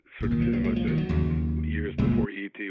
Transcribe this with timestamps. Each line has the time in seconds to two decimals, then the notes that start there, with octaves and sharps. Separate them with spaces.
0.20 C2 A#2
0.31 D#3
0.42 F3
0.53 F#3
0.64 G#3
0.76 F3
0.87 D#3
0.98 F#3
1.09 D#2 C#3
1.98 C2 A#2 G#3